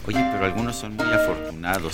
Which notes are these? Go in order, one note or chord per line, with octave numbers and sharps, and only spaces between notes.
C4 G4 D5 F5
A#3 D#4 A#4 D#5